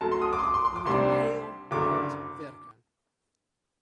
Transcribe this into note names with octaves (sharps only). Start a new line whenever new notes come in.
F#2 F#3 A3 A5
C6
D#6
D6
C6
D6
C6
C6
D6
C2 C3 G3 D4 C6
F#1 F#2 D3 D6